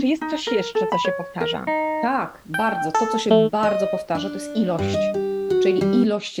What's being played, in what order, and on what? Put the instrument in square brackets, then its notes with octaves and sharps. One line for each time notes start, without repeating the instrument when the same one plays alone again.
[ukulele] D#4
A#4
A4
B5
C#5
A#4
[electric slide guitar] D#4
[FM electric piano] G5
A4
A3
[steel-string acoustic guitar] D#5
D4
G2
D#5
G4
F#4
G3